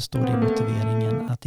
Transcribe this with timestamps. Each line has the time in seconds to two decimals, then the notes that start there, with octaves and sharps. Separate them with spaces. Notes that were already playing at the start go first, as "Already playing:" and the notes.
0.15 C4
0.24 B3
0.33 A#3
0.42 A3
1.11 A#3